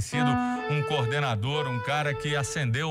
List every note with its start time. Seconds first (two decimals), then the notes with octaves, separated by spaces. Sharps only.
0.13 B3
0.58 A4
1.52 B4
1.99 A4